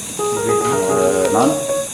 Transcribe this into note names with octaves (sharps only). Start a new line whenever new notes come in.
G#4
A#4
G#4
G#4
A#4
G#4
G#4
A#4
C#5
C#5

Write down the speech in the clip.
eh, non?